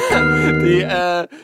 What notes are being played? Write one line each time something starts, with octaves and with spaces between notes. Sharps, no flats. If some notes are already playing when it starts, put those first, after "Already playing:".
D#2 B3 F6 C7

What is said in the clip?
die, äh,